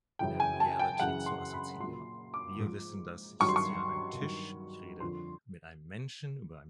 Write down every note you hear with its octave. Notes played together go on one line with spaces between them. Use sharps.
F#2 C#3 E3 G5
G#5
A5
G5
F#2 C#3 E3 F#5
C6
B5
A#2 F#3 C6
D6
G#2 F3
G2 D#3 F#3 C#6
C6
C#6
G2 D#3 F#3
F2 D3 F3 C6